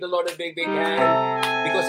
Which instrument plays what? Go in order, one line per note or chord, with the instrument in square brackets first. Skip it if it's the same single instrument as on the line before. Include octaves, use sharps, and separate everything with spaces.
[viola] G3 D#4
[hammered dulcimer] C3 A4 [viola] A#5
[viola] G#5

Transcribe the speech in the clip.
the Lord a big, big hand. Because